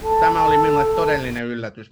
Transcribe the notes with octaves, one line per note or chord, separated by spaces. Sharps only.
A4 A5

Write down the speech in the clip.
Tämä oli minulle todellinen yllätys.